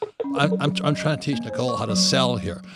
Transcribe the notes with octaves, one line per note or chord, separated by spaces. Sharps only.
C#4
F#3
D#5
A#3
C5
C#6
F#3